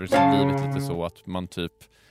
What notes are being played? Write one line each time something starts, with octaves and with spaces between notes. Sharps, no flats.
C#3 C#5 F5 A5